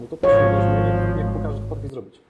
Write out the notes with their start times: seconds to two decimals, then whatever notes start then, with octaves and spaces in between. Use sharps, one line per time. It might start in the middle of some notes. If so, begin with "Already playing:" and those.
0.23 G#1 F3 C#5